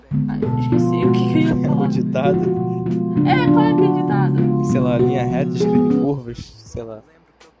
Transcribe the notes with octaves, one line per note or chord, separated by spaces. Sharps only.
D3 G#3 B3
B2 A3 A4
F3 B3 F4
B2 G#3 B3 F#4
D3 F3 G#3 B3
D3 F3 G#3
F3 B3
F3 A3 F#4
F4
F#4
B2 F#3 A3
F3 G#3 B3 F4
C#3 F#3 A3 D4
F4
D3 F3 B3 D4
F4
D3 F#3 A3 F#4
C#3 G#3 B3
C#3 G#3 B3 F4
B2 F#3 B3
B2 A3 F#4
F3 B3
F3 G#3 B3 G#4
B3
C#4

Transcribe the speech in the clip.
Ai, esqueci o que, que eu ia falar. o ditado. É, qual é aquele ditado? Sei lá, linha reta, escrita em curvas, sei lá.